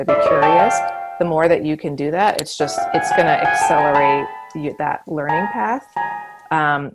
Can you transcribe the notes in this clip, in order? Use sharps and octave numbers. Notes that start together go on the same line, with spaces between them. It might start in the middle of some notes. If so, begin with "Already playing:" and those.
D5 E5
C#5 D#5
G5 A5
F5 G5
E5 F#5
F5 G5
F#5 G#5
G5
F#5 G#5
F5 G5
F#5 G#5
G5 A5
G#5 A#5
A5 B5
G#5 A#5
G#5 A#5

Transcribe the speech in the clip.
to be curious the more that you can do that it's just it's going to accelerate that learning path. Um,